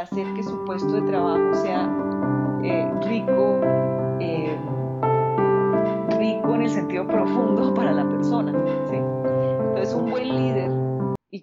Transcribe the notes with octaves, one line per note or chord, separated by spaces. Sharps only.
G3
G3
D3 G4
G4
D3 A4
G4
G3 E4
D4
G3
D4
C3 D4
D4
C3
E4
G3 E4
G3 C4
C3 E4
C3
E3
C3
C3 A4
G3 G4
A3 E4
A3 E4
D3 D4
D3
E4
G3 D4
C4
G3
C4
D3 D4
D3
E3 C4
C3
C3 C4
A3
E3
C3
C3
G3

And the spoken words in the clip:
hacer que su puesto de trabajo sea eh, rico, eh, rico en el sentido profundo para la persona, ¿sí? Entonces, un buen líder, y